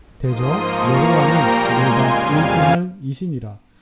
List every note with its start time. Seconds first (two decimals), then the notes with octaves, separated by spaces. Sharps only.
0.22 G#2 F3 A#3 C6 D#6
0.66 A#2 F3 A#3 A#5 C#6
1.12 A#2 G3 A#3 G5 A#5
1.57 A#2 G#3 G#5 C6
2.03 F2 C#3 G3 F5 G#5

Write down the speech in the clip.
대저 여호와는 내가 의지할 이신이라.